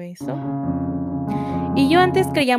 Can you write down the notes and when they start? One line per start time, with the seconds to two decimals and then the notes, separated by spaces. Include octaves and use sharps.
0.21 C#3
0.42 C#3
0.63 F2
0.85 C#3
1.06 C#3
1.27 G#3
1.49 F2
1.71 G#3
1.92 C#3
2.13 G#3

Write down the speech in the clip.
eso. Y yo antes creía